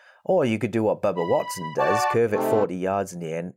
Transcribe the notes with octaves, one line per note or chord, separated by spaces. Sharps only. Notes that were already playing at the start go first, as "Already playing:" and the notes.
B5
F#4 D5 A5
G#2 C3 A3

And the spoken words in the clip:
Or you could do what Bubba Watson does, curve it 40 yards in the air